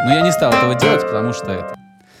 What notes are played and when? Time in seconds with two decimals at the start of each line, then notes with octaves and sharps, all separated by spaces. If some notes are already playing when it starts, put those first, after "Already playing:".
Already playing: F5
0.11 F5
0.21 D#5
0.51 C4 D5
0.82 D3 C5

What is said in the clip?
Но я не стал этого делать, потому что это.